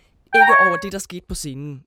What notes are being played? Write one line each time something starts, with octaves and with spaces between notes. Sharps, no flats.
G5
A#5
C#5